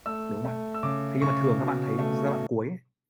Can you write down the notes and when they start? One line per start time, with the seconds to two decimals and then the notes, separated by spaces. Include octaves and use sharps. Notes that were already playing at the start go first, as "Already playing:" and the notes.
0.06 A3 E6
0.45 A3
0.74 E6
0.83 C#3 D6
1.21 C#3 C#6
1.60 B2
1.99 A3